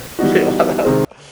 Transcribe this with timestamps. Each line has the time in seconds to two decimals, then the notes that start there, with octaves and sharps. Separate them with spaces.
0.19 E3 G3 B3 D#4 F#4
0.83 C3 D#3 G#3 C4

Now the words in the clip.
Qué bala.